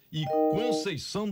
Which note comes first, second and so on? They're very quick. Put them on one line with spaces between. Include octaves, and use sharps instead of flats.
G5 D#5 A#4 D#4